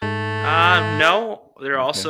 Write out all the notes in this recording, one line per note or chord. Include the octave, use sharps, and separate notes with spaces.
G#2 A3